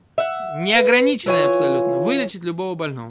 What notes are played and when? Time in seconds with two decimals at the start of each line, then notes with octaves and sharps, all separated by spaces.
0.18 E5 F#5
0.76 B4
1.26 E3 F4 C#5 G#5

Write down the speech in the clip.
неограниченная абсолютно, вылечить любого больного.